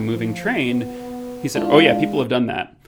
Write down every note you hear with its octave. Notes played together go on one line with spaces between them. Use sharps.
F3
B3
G#3 D4 E4 F4